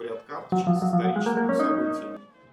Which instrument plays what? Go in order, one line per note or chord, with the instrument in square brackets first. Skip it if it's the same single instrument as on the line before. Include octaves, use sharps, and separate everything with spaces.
[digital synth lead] F#3
F3
F#3
F3
F#3
G#3
A#3
A#3
C#4
D#4